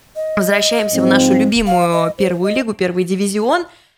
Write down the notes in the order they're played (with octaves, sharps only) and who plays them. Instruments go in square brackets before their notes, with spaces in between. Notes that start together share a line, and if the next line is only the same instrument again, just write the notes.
[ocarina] D#5
[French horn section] G#2 F3 C4
[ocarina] F5
D#5
C5
D#5